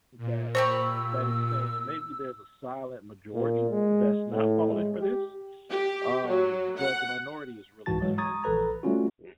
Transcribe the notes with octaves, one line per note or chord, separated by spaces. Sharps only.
A#2
G4 C5 B5 C#6 E6
A#2
G#3
A2
G#3
G4
G4
F#3
F#5
C2 G#2 E3 F#4 A5 A6
E3 F#3 G#3
A#5 C#6 D#6 G#6 A6
A#1 E3 A4 B4 A#5
G3 A3 B3 C#4 F4 F#4